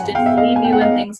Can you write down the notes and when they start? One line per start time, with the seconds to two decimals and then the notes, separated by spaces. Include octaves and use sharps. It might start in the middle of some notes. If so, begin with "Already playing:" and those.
Already playing: F#5 G#5
0.09 C4
0.14 B3 F5 G5
0.26 E5
0.37 D#5 F5
0.56 G#5
0.65 G5
0.73 F#5
0.81 D#5 F5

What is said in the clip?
yes. didn't believe you and things